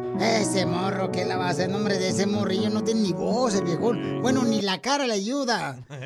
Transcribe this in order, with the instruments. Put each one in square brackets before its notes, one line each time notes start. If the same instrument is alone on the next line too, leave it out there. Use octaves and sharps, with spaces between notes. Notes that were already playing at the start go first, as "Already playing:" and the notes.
Already playing: [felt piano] B2 F#4
F#3 E4
B2 D#4
B2 F#4
G#4
F#3
A4
B2
G#4
C#3 A4
C#3
A4
F#3
A2
A2
A2
F#3
F#3
F#3
E4
C#3 F#4
C#3 E4
C#3 F#4
A2 G#4
C#4